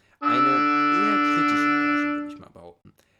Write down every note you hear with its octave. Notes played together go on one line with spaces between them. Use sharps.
D4 E6